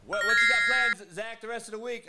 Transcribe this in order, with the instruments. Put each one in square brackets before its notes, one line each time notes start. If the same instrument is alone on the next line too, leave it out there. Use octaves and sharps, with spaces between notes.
[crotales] F6
A#6
G#6
C7